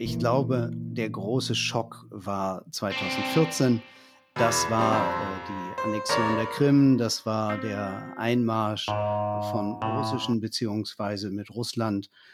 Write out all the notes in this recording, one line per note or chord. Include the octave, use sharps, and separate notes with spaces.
A#2 E3 A#3
C4 D4
E2 B2
G3 C4
F2 C5
C5
E2 A#4 C#5 D5
C4
G#2
A2